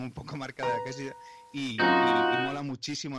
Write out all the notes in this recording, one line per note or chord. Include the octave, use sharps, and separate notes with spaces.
B4 A#5
F#2 C4 D#4 F4 F#4